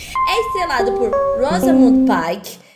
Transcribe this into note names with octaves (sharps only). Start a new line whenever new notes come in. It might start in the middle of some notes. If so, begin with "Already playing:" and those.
C6
G4
C#5
F#3
C4